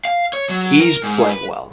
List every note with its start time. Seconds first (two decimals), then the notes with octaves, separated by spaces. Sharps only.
0.05 F5
0.33 C#5
0.49 F#3
0.80 A#4
1.04 G#2
1.29 B4